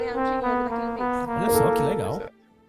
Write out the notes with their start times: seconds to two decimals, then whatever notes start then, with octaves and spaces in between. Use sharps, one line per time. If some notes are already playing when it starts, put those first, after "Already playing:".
Already playing: A#4
0.15 C4
0.42 B3
0.70 A#3
0.99 B3
1.27 A#3
1.47 A#4
1.54 A4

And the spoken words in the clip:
ganhar o dinheiro daquele mês. Olha só que legal. É.